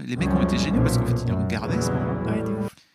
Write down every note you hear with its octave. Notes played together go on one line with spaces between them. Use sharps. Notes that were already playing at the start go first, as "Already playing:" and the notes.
C#2 F#2 C#3 F3 G3 C#4
B1 F#2 A#2 F3
F#2
A#1 E2 C#3 E3 F#3 G3
A2 G3